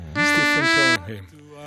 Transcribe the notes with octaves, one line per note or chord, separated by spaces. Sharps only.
D4
E4